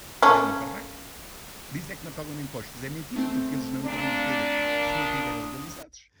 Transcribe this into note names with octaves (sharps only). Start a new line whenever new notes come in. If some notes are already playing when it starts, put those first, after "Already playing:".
A3 A#3 C#4
A3 C4
A#2 D4
D#6